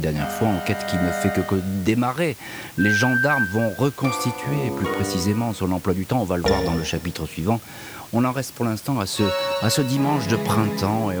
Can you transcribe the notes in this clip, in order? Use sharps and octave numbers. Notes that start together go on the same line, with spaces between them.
E2 G3 D#5 F5 F#5
G6
F3 B3 D4 D6
C#2
G2 B3 A#4 C#6
C#2 A#4 A6
C#5 A#5 C#6 E6 F#6
C#3 E3 F3 G#3 E4 G#4